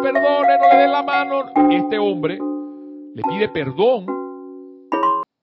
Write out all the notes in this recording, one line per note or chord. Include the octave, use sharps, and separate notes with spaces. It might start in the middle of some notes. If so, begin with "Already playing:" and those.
Already playing: C#4 F#4 B4
E5
F5
F5
C#4 F#4 B4 F#5
F#5
D4 F#4 A4 C5 G5
D4 F#4 A4 C5
C#4 F#4 B4 A5
C#4 F#4 B4
E4 G#4 C#5 B5
C6